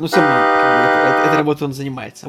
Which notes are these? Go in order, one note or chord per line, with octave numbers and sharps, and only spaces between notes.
D#4 G4 B4 D#5 F5 F#6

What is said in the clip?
но все равно как бы это, это- этой работой он занимается.